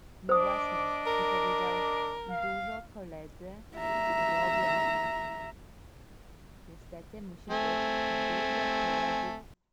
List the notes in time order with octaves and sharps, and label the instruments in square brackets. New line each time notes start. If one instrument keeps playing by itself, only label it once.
[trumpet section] D4 D#5 D6 [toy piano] C5 D#6
[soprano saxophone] A#4
[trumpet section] F5
[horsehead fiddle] E5 A#5
[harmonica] A3 C4 G#5